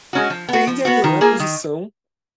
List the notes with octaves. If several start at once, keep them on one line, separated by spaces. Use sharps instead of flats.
G#3 C#4 F#4
F3
B3 F#4
F3
B3 F#4
D#3
A#3 F4 G#4
D#3